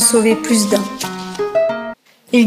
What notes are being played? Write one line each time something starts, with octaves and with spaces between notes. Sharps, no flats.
A#3
A5
D#4
C5
C4
F#3
G#4
E5
A#3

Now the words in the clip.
sauver plus d'un. Il